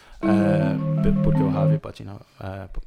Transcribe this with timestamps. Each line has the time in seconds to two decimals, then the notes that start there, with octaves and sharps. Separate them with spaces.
0.23 G3 E4
0.41 D#3
0.60 C4
0.78 D#3
0.98 G3
1.16 D#3
1.35 C4
1.54 D#3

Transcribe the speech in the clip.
é, porque o Ravi patina, é,